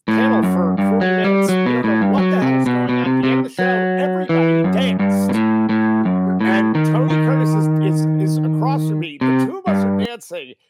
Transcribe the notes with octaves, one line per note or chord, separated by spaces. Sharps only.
A2
F#2
G2
F#3
G3
F#3
B2
A2
G2
F#3
C3
B2
B2
C3
C3
F#3
E3
F#2
G2
B2
A2
A2
F#2
A2
D#3
D#3
C3
G2